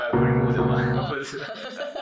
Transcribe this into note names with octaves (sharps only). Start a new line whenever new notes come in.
C#2 B2 A#3
C#2 B2 A#3